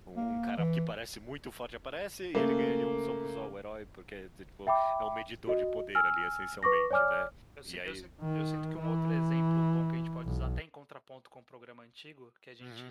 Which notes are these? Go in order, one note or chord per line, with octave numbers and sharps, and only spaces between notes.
A#3
E3
C#3 A3 A#3
E5 G5 B5 D6
F#4 D#5
G#5 E6 F6
B4 C#6 D6 A#6
C#5 D5 G#5 D6 F6
D#3
E3
B1